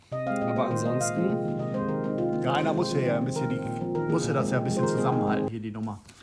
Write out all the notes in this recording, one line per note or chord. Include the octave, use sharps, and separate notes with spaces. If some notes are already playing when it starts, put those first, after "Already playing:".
C3 D#5
G#3 C4 F5
A#2 D#5
A#3 C5
D#3 C5
A#3 D#5
A#2 F5
F3 G#3 C4
C3
D#3 A#3
C3 D#5
G#3 C4 C5
D#3 A#4
G#3 C4 D#4
C3 F4
D#3 A#3
D#3 C5
G#3 C4
C3 C5
F3 C4
D#3
C4
D#3 A#4
C4
A#2
F3 C4
D#3 A#4
A#3 G#4
A#2
G#3 C4
C3
F3 G#3
C5
D#3 A#4
C4 G#4
C3 D#4
G#3 C4